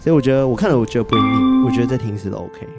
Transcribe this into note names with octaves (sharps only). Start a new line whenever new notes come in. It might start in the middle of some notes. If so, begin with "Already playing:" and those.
C4 D6